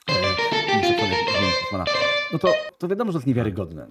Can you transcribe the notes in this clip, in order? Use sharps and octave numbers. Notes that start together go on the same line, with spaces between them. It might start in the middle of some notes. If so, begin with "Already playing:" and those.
C5
D5
A#4
A4
G4
F4
A4
A#4
C5
D5
C5
D5
C5
D5
D#5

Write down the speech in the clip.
muszę stronę zmienić, pana, no to, to wiadomo, że to jest niewiarygodne.